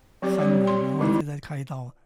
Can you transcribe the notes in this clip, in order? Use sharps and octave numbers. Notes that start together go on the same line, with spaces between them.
F#3 C4 G4 D5
G3 G4 C#5
C4 C6
D#3 E3 G#3 D#4 E4